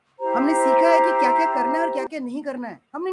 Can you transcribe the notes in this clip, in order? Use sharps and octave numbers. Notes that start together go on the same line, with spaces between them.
E4 G4 C5 A#5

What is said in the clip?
हमने सीखा है कि क्या क्या करना है और क्या क्या नहीं करना है। हमने